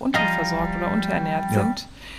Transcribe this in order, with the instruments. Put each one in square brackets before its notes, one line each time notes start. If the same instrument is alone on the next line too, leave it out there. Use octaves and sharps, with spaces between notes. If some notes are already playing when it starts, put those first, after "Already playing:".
[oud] F3 D#5 [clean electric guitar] G3 F5 A#5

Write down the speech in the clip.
unterversorgt oder unterernährt Ja. sind,